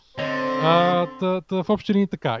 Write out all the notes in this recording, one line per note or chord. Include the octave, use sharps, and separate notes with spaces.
D3 C4 C5 C#5 D#5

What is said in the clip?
А, та, та, в общи линии така.